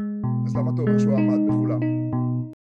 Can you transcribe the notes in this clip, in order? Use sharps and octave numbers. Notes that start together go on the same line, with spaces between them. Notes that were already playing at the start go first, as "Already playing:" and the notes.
Already playing: G#3
B2
B2
G#3
D#4
B2
D#4
B2